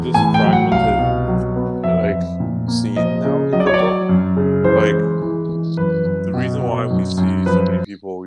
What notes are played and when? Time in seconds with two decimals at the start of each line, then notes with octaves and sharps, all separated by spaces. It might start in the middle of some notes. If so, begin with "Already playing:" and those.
Already playing: E2
0.14 A2 G#5
0.34 G5
0.44 F#3
0.53 F#5
0.71 C2 F5
0.99 B2
1.28 F#3
1.56 B3
1.84 F2 E5
2.11 F2
2.40 A#2
2.68 A#3
2.96 F3 D#5
3.25 C#3
3.53 F#3 D#5
3.60 D5
3.67 C#5
3.74 D5
3.80 F#3
4.09 F#2
4.37 C#3
4.64 E3 C5
4.93 G#3
5.22 E3
5.49 E3
5.77 F#2 B4
6.05 F#2
6.34 B2
6.61 B2
6.90 F#2
7.17 F#2
7.46 F3 B4